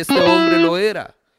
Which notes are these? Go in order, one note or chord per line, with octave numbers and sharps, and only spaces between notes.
C#4
C5
C#5
E4